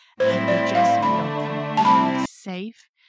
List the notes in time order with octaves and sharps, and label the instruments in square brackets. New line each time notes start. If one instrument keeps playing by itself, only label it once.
[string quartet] A2 G3 C4 E4 [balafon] C5
[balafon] D5
F5
[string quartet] D3 A3 D4 [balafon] B5
[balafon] A5
[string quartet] C3 G3 C4 E4 [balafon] B5